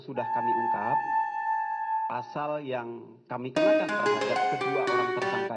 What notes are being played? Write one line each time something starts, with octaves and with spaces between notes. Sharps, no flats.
G#5 A5
D#4
G#3
G#4
C5
F#5
G4
F#4
G3